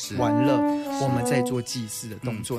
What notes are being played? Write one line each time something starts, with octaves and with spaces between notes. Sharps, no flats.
D4
C#4
B3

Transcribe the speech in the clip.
玩乐，我们在做祭祀的动作。